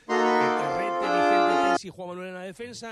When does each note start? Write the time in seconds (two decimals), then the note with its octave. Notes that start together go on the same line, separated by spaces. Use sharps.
0.08 A#3 D#4 F#4 A4 A#5 C6
0.24 B5 C#6
0.39 C6 D6
0.56 C4 F4 A4
1.02 D4 F4 G#4 D6 E6
1.49 C#4 F4 A4 D#6 F6